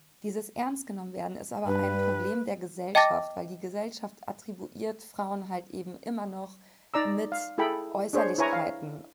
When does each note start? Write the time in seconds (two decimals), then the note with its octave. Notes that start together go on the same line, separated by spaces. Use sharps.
1.66 G2 B4
2.95 D#5 G5 A5 D6 A6 A#6
6.94 D#4 D5 A#5 E6
7.32 F5
7.58 E4 G#4 A4 G5 B5
8.13 D4 G#4 C5 C#5
8.38 E4 B4 C#5 G#5 A#5 C#6
8.53 F5